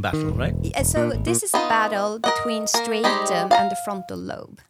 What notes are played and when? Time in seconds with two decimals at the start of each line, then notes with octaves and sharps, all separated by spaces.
0.13 D#3
0.29 E1
0.79 E1
0.97 A#2
1.14 G#1
1.27 A#2
1.54 B3 D#4 F4
2.24 A#4 D#5 F#5
2.74 A#3 A#4
3.04 G3 G#3 D#4 G4 C5
3.51 F5 A5 A#5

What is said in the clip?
battle, right? So this is a battle between striatum and the frontal lobe.